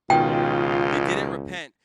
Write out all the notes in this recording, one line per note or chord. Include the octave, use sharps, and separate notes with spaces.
C#2 B2 D#3 F4 G5